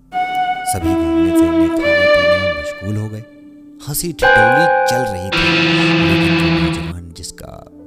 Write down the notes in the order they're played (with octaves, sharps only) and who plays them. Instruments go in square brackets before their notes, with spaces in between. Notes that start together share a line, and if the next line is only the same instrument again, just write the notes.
[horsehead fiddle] F#5
E4
D5
[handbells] B4 C5 G5 G#5
[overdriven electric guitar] E3 F3